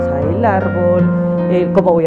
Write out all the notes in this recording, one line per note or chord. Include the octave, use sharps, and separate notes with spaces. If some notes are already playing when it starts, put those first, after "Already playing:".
Already playing: F2 F3 A#3
G2
A#4
F3
D#4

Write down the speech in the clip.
sea, el árbol, el cómo voy